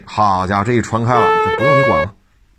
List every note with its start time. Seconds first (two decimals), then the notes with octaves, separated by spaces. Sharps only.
1.16 A4
1.61 C#5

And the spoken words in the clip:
好家伙，这一传开了，这不用你管了。